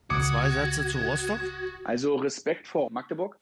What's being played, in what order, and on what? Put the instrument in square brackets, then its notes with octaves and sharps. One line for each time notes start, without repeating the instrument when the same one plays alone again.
[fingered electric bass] C#2 C#3 A3 [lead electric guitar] F#4 [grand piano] D6 D#6 C#7 [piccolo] G#6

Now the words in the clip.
Zwei Sätze zu Rostock. Also Respekt vor Magdeburg.